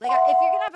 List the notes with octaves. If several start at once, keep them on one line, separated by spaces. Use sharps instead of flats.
F#5
C6
E5